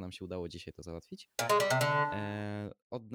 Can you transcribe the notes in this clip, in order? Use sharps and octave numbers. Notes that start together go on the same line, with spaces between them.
A#2
G#3
G3
C3
D3